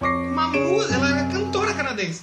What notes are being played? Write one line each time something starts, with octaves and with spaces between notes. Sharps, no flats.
F2 C#5 C#6 D6 A#6 C7
C#3 C#5 D7 E7
F#2 C3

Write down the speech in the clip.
uma música, ela era cantora canadense.